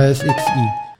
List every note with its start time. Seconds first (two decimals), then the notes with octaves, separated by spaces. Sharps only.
0.20 C#5
0.29 A5
0.38 D#5
0.46 G#5